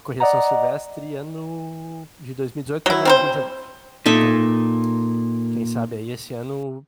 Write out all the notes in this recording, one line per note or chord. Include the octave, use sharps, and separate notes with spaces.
D5 D#5 F#5 A#5
F#3 E4
C4 A#4 C5
A#2 D#4 A4 E5